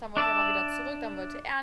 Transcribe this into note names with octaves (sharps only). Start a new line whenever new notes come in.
D4 D5 E5 A5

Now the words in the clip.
dann wollte ich aber wieder zurück, dann wollte er